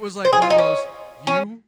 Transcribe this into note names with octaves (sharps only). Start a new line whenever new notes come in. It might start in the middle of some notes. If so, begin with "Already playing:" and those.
C5
G#4
F4
D#4
C#4
C#4